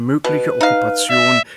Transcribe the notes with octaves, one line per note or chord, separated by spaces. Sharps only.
B2 B4
D#4 F5
D5 E5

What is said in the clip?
mögliche Okkupation